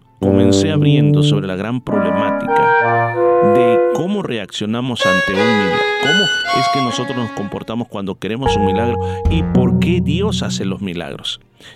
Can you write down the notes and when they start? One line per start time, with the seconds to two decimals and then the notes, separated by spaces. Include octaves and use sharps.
0.22 G2
0.75 D3
1.88 G#3 B3 C#4 D5
2.47 A#4 G5
2.81 A#2 A#3 D5
3.14 F4 B4
5.00 C#5
5.35 G#4 B4
5.70 G#4
6.05 F#6
6.45 F5 C#6
6.89 C#4
8.46 F#2 A#4 G#5
9.25 F2
9.55 B2 F#3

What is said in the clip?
comencé abriendo sobre la gran problemática de cómo reaccionamos ante un milagro, cómo es que nosotros nos comportamos cuando queremos un milagro y por qué Dios hace los milagros.